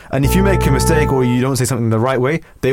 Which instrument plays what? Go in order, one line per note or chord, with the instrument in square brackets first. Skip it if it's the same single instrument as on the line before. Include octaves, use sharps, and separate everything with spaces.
[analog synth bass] B1 [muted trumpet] A4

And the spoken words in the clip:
And if you make a mistake or you don't say something the right way, they